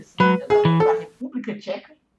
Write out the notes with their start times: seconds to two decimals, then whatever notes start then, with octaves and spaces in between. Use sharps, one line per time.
0.20 F#3 B4
0.50 G#4
0.65 E3
0.80 A4